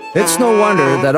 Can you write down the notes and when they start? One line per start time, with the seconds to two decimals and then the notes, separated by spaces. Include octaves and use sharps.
0.19 F3
0.26 E3
0.37 F3
0.47 F#3
0.75 F#3
0.86 E3
0.96 F#3